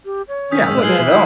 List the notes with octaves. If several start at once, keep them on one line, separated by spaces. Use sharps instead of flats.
G4
C#5
D#3 C#4 D#6 G6 B6
G#3 E6
G#3 G#4 B4 F6 C7 F#7
E4 F#4 D#6 C7